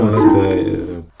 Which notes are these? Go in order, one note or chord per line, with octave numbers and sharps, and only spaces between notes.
C#4 D#4 E4 F#4 A4